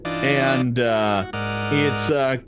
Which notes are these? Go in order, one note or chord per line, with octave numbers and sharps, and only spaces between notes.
E3 D4 D#4 F4 D5
F#4
G#2 A#4 D5 D#5 F#5 F6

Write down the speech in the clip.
and uh it's uh